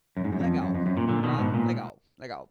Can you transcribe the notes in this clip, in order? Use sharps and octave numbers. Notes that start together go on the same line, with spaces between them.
F#2
G#2
F#2
F2
F#2
F2
F#2
A#2
A#2 D3
B2 D#3
G#2 B2
A#2